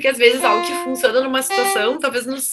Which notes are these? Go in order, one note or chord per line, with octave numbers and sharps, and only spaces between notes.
F4
G4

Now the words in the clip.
que às vezes algo que funciona numa situação talvez